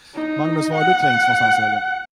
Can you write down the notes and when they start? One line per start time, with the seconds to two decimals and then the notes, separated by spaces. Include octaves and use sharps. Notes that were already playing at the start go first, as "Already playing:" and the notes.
0.14 D#4
0.74 F#5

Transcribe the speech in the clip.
Magnus, var har du trängts någonstans i helgen?